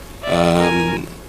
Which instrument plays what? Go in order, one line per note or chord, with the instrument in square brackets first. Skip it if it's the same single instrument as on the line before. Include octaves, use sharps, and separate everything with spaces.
[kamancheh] D5 E5
A#4 G#5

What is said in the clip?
Um,